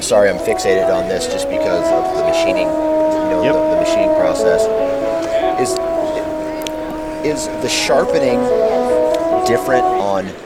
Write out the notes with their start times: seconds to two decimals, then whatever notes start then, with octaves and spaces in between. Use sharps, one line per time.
0.12 B3
0.21 C#4
0.30 D#4
0.39 E4
0.49 F#4
0.69 E4
1.10 B3
1.31 C#4
1.52 D#4
1.72 E4
1.92 F#4
2.14 E4
2.48 C#4
2.54 D#4
3.77 E4
3.99 D#4
4.19 C#4
4.39 A3
4.59 A3
4.80 C#4
5.01 E4
5.21 E4
5.34 E4
5.42 F#4
5.69 E4
5.97 D#4
7.88 B3
8.08 C#4
8.29 B3
8.50 A3
8.62 A3
8.71 B3
8.90 D#4
9.11 E4
9.33 F#4
9.53 E4
9.73 F#4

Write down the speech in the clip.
sorry, I'm fixated on this just because of the machining, you know, Yep. the, the machining process. Is is the sharpening different on